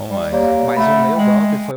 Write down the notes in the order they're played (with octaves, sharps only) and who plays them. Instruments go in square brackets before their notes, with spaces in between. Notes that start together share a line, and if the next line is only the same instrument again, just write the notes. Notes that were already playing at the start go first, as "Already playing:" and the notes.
[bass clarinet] G3
[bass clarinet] A#3 [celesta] G4 C#5 D5
[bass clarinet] A3 [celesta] E5 F#5 B5
[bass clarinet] G#3 [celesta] G5 F#7